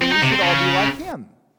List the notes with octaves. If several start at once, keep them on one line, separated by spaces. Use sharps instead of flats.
C4
D#4
C3
C4
C#3